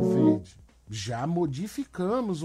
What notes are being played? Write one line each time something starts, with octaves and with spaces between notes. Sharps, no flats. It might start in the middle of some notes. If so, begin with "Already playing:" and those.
Already playing: A#2 F#3 A3
D#4